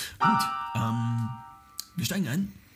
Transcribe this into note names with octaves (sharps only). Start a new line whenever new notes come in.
G5 A#5 D6 E6 F#6